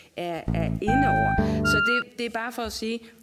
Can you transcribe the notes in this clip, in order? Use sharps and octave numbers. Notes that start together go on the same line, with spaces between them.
A1
G#1 G5
D2 G2 A3
F6